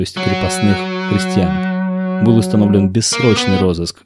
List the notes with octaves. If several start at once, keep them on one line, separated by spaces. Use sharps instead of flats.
F#3
A#3
B3